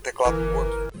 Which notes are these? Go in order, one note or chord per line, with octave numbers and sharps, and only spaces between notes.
G1 E3 A#4